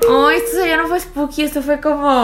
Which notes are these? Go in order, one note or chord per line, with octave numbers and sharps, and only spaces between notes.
A#4